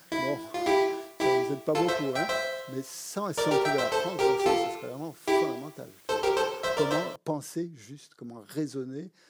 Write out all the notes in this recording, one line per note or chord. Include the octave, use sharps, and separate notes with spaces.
E4
F4
E4 G4
E4 G4
F4 A4
C5 E5
E5 G5
C5 E5
A#4 D5
G4 A#4
E5 G5
C5 E5
A4 C5
G4 A#4
G4
F4 A4
E4 G4
A4 C5
G4 A#4
A4 C5
C5 E5
A#4 D5
C5 E5